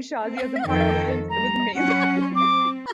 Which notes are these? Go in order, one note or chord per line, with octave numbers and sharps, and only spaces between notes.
C4
F2 D#3 A4 G5
G3 A#5
F#3 C#4 F#5
C4 D6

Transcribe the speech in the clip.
Shazia's apartment. It was amazing.